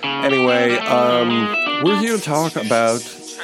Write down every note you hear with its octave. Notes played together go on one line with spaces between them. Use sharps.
C#3
G4
C4
G3
A3
F3
G#3
E5
D4
D4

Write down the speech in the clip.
Anyway, um, we're here to talk about